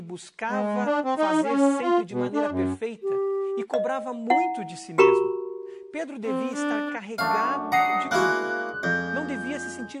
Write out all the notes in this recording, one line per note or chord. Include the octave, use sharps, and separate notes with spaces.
G#3
D4
C4
D#4
C#4
F4
B2
D4
F#2
G4
D#5
E4 F#5
F#4 G4 A#4 A#5 B5 C#6
C4
D4
F#2 A3 D4 F5
F#5 A#5 D#6 C7
G#3 A#3 E4 F#4 F#6
F2 G6